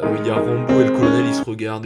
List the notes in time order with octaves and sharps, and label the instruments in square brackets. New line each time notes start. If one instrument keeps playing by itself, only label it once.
[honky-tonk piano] D#3 G#3 D#4 A#4
D#3 G#3 D#4 A#4
[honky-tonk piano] D#3 G#3 D#4 A#4 [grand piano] C4
[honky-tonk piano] D#3 G#3 D#4 A#4 [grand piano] C#4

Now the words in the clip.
euh, il y a Rambo et le colonel ils se regardent